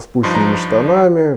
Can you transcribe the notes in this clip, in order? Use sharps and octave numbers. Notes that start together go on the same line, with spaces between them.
G2 F3 D#4 C6
A#5